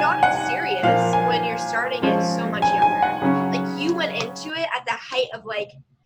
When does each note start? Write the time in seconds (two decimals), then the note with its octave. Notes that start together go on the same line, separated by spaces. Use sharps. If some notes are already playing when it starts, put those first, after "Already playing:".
Already playing: C3 G#5
0.23 F#5
0.83 A#2 F3 A#3 F5
1.13 G#5
2.02 F3 G#3 C#4
2.62 G#5
2.82 G#5
3.02 F#5
3.22 C#3 F#3 C#4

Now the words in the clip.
not as serious when you're starting it so much younger. Like you went into it at the height of like